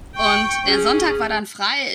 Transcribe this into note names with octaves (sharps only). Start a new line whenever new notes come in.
G5 C#6
C#4 G#4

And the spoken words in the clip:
Und der Sonntag war dann frei.